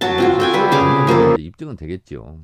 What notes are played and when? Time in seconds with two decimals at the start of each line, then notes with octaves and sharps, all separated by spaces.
0.01 F#3 F#4 A5
0.18 C4 F4 F#4
0.40 A4 G5 G#5
0.54 G3 B4
0.72 C#3 G#4 D6
1.07 F3 A#3 G4 A4